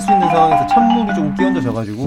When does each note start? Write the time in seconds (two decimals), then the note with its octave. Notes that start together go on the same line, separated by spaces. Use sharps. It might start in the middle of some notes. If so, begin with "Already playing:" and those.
Already playing: G3
0.08 G5
0.22 D4 G#5
0.30 F5
0.37 G5
0.51 D4 F5
0.71 G5
0.81 G3
0.90 G#5
1.09 G3
1.39 C4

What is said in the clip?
수 있는 상황에서 찬물이 조금 끼얹어져 가지고